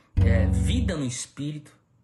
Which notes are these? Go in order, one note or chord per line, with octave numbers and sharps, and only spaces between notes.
C#2 F#2